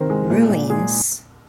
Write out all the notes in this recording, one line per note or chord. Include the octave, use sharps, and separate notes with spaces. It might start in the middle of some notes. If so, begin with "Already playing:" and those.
Already playing: C3 D#3 C4 A#4 C5
G#3
A#2
A#2
G#3 G#4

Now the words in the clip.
Ruins